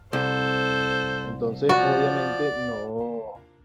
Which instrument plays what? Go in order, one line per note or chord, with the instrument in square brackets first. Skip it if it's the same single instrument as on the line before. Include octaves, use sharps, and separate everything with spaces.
[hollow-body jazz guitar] C2 [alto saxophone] A4 [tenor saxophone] C5
[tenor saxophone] F3 [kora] F#4 [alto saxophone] D5